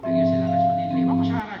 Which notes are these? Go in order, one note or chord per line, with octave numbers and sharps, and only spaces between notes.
G#2 F3 C4 E5
F5
G#2 F3 C4